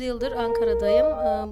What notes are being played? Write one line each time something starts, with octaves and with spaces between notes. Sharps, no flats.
A#4
D#5
G5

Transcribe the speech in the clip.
yıldır Ankara'dayım. Ee,